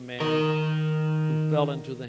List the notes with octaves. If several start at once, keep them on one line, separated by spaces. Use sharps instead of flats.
D#3 A#4